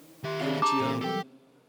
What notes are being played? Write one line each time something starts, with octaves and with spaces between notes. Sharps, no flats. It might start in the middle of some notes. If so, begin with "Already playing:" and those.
D#3 G4 E5 C6
D4 G#4 C#5 F5
D4 A5 A#5 D6
A#2 E3 A4 A#4
E3 F#3 G3 G4 A4 G5